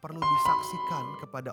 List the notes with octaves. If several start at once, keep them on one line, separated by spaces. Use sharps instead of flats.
C6
B5